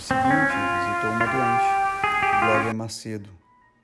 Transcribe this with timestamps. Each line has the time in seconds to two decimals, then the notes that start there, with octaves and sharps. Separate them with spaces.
0.11 C4
0.25 C4
0.31 C#4
0.50 F4
1.21 F4
1.27 G4
2.04 G#4
2.23 G4
2.33 G4
2.42 F4
2.54 C#4